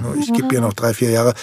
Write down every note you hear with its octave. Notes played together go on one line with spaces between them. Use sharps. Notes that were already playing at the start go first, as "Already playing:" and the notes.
D4
A#3
C4
A#3